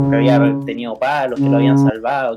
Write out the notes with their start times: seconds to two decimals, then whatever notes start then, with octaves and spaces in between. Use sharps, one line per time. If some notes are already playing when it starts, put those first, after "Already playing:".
Already playing: C#3
1.38 C#3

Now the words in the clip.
que había tenido palos, que lo habían salvado,